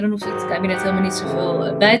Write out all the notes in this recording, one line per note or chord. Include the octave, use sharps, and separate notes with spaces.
G#2 D#3 F#3 D#4 D#5
F#5
G4 G5
C#3 E3 A3 C4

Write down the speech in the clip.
dan hoeft het kabinet helemaal niet zoveel bij